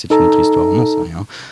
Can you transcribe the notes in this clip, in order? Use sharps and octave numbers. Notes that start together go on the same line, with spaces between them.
D#4 A4 A#5